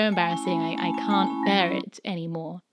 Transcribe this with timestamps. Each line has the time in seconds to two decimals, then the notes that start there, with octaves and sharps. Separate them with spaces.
0.12 A3 G#5
0.28 C#4 E4
0.45 A3 B5
0.62 C#4 E4
0.78 A3 A5
0.94 C#4 E4 G#5
1.11 A3 A5
1.27 C#4 E4 B5
1.43 F#3
1.59 C#4 E4